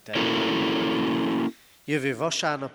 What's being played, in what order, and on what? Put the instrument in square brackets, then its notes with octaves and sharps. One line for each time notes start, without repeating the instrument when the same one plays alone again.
[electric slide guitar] A#3 C#4 E4 F#4 A4 A#4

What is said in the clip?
teremben. Jövő vasárnap